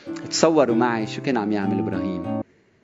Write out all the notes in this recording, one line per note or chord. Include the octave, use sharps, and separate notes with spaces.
E2 D4 E4
E2
C3 D4 E4
C3
F#3
A2
F#3 C#4 D#4
A2 C#4 D#4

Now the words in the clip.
تصوروا معي شو كان عم يعمل إبراهيم.